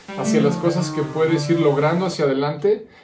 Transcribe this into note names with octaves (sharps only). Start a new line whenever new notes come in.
G3
A3
F3
D#3
D3
D#3
C3
D3
D3
D3